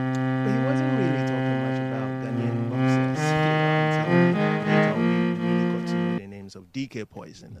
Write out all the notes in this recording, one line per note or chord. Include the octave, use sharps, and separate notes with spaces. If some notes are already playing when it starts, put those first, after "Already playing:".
Already playing: C3
A#2
C3
D#3
C3 F3
D#3 G#3
D#3 G#3
F3 A#3
F3 A#3
F3 A#3